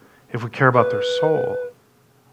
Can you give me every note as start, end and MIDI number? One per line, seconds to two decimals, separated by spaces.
0.73 1.66 71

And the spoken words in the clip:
if we care about their soul.